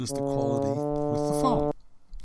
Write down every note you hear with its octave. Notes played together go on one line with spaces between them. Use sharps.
C#3
D3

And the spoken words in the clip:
as the quality with the phone.